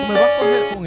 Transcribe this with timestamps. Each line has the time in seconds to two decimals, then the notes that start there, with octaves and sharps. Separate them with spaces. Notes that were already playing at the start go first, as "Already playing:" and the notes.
Already playing: C#4
0.15 D5
0.41 G#4